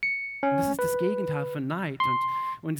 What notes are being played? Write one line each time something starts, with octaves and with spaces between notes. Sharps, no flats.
C#7
C#4
B4
C6